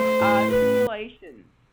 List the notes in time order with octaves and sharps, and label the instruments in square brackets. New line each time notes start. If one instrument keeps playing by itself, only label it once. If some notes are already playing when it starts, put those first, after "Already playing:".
Already playing: [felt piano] A3 [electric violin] C5
[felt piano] A2
[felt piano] A2 [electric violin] B4